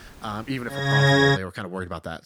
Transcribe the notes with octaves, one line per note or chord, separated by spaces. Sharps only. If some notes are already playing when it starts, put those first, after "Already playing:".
C#3 G#6 A#6